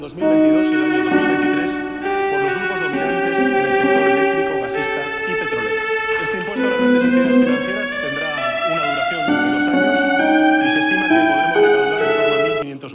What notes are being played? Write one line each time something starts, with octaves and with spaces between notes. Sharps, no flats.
D#4 F#4
D4
G4
F#4
C#4 G4
C4
C#4
A4
A4
C4 B4
B3
B3 C5
B3
C#5
D5
E5
F5
D4 F#5
C#4 F#5
D#4 G5
G#5
E4 G5
G#4 F#5
A4 E5